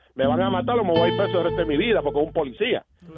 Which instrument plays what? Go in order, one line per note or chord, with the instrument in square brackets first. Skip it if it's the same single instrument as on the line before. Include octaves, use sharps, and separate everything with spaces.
[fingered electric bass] D2 A2 B3
[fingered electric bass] A#2 F3 [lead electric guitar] A4
[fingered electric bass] G#1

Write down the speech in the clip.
Me van a matar o me voy a ir preso el resto de mi vida porque es un policía.